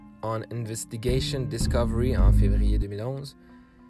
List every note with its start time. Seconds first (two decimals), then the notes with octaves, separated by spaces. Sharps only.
1.08 D3
1.60 D1
2.18 G#1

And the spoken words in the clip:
on Investigation Discovery en février 2011.